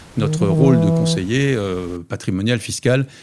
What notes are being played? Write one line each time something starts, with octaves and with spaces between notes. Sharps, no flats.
D3
D#3
F3
E3
D#3
E3